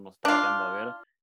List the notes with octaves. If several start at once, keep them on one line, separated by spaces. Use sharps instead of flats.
D4 F4